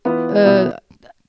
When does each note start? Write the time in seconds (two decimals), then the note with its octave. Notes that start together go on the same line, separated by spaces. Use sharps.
0.05 E3 B3 F4 B4
0.45 B2 B3 E4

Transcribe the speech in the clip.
äh,